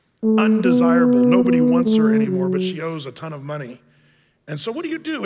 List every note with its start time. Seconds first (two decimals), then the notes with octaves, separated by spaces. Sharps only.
0.23 A3
0.64 B3
1.45 B3
1.85 A3
2.27 F#3